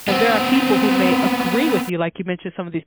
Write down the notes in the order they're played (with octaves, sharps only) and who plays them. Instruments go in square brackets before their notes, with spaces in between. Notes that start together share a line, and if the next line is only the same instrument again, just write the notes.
[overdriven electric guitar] B3 C4